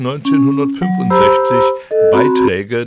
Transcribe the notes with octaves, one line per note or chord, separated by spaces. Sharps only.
C#4
F#3
G4 C5 A#5 B5 E6
A4 D#5
C4 F#4 A#5 B5